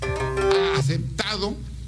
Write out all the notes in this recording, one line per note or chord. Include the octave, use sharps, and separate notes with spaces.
C3 D4
C3 D#4
G3 G4
F3